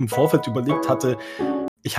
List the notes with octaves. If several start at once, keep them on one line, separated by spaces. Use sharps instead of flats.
B4 D#5 F#5 B5
E4 G#4 B4 C#5 E5 C#6
C#4 D4 F#4 G#4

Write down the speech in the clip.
im Vorfeld überlegt hatte, ich